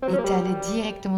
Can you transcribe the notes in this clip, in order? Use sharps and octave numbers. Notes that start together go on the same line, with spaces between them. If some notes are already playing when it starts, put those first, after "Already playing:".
C4
F#3
C#4
A#3
G3